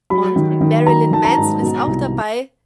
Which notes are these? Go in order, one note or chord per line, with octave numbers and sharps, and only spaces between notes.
F#3 B5
D#3
D#3
F#3 A#5
D#3 A5
A#5
G#2
B2
C2